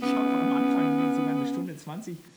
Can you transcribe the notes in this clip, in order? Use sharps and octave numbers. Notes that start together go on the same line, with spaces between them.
B3 C#4